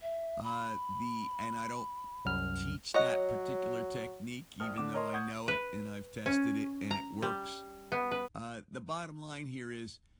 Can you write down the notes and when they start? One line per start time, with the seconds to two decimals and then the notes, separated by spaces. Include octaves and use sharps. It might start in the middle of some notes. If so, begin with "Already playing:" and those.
0.02 E5
0.43 B5
2.25 C2 F#2 F6
2.94 F#3 C#5 D#5 F#5
4.60 A#1 D#6 F6
4.76 D3 D6 E7
4.94 A#4 C#5 D#5 C6
5.13 F#5 C#6 D#6 G6 G#6
5.48 B4
6.26 C#4
6.91 A#5
7.22 G3
7.92 B3
8.11 B4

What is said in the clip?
Uh, the and I don't teach that particular technique, even though I know it and I've tested it and it works. Uh, the bottom line here is